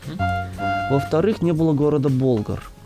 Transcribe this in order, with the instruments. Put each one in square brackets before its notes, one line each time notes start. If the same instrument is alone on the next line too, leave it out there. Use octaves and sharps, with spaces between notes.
[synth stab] F#2 [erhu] F5
[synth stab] G2 [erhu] F5